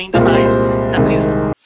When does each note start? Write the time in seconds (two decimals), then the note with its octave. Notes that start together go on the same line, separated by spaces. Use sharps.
0.14 C2 A#2 G#3 C4 F4
0.25 G4
0.34 C5
0.45 C5
0.97 C2 C3 D#3 G#3